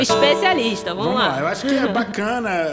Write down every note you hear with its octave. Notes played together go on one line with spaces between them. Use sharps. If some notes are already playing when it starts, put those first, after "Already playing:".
G3 A3 E4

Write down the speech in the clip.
Especialista, vamos, Vamos lá. lá. Eu acho que é bacana